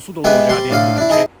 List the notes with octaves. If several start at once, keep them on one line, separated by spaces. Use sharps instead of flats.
G#3 B3 G4 B4 E5
G3 C5 C6
A2 D3 A4 F5
D4 E4
D#4 E4 G#4 D#5 A5